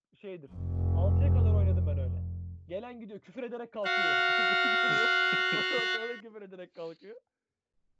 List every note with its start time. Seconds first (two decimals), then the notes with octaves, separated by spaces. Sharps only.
0.52 F1 F2
3.84 F#4 F5 F#5